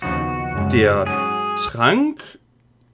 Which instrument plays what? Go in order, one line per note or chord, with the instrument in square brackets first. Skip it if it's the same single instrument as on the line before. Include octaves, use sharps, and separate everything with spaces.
[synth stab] D#2 C#3 F3 B3 D#4 [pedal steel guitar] F#4
[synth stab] F#2 C#3 G#3
[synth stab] G#2 F#3 C#4 F#4 [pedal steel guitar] G#4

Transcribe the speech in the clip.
Der Trank